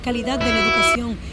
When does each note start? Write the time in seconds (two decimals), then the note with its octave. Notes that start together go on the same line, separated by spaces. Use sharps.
0.09 B4
0.24 E5
0.41 E4 E5
0.57 F#4
0.72 E5